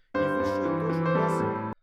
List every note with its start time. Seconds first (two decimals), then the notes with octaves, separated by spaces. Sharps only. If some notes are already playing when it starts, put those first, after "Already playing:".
0.14 G2 C5
0.40 G2
0.65 E3
0.90 E3
1.06 C5
1.15 G3 A4
1.40 A2